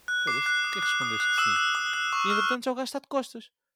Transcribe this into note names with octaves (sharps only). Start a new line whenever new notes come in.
F#6
D6 C7
F#6
D#6
F#6
D#6
F#6
D#6 E6 E7
F#6
D#6
F#6
C#6
F6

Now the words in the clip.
foda-se, o que é que respondeste que sim? E entretanto já o gajo está de costas.